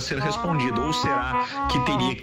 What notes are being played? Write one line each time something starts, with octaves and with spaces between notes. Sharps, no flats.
G#3
A#3
C#4
B3
A#3
B3
C#4
B3
C#4
B3
G#3
F#3